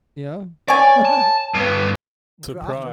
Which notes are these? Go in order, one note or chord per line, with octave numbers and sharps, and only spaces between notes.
C#5 D5 G#5
A5
G2 B3